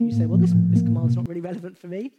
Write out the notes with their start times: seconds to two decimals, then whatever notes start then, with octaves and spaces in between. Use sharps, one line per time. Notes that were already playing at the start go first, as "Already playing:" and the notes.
Already playing: A#3
0.12 A2
0.33 F3
0.54 A2
0.76 A#3
0.97 B2